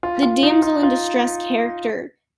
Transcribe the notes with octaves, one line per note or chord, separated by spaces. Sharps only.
F4
F4
D#4
F4
F4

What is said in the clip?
the damsel in distress character